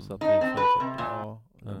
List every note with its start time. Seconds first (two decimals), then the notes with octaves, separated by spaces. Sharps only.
0.21 D#4
0.41 C4
0.57 B4
0.80 C3
0.98 A#2